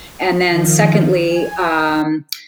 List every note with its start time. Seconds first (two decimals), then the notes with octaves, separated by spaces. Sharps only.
0.47 D#3 F3
1.29 G#5